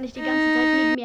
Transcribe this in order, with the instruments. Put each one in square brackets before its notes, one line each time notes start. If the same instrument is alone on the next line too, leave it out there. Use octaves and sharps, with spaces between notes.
[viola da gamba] D#4